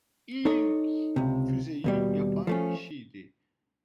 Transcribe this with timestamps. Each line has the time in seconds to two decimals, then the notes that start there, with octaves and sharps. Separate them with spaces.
0.45 D#4 A4 C#5 D#5
1.16 C#2 C3
1.84 D#2 B2 G3
2.47 F3 A3 C#4